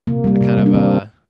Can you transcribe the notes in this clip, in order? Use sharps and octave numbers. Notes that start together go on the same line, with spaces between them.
C3 A#3
G3 A#3
C3
G3 A#3
D4
D#3 C4